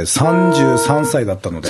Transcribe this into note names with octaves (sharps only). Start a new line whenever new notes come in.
E4 A#4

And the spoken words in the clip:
33歳だったので。